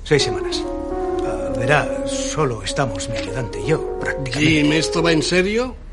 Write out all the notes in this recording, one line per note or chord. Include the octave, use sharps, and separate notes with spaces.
G#4
F#4
F4
F4
D#4
C#4
F#4
F4
D#4
C#4
C#4
C4
C#4
C#4
C#4
C#4
C4
C#4
C#4
D#4
A#4
A#4
G#4
F#4
F#4
A#4
C5
C5
A#4
G#4
G#4
F#4
F4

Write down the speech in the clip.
Seis semanas. Ah, verá, solo estamos mi ayudante y yo, prácticamente. Jim, ¿esto va en serio?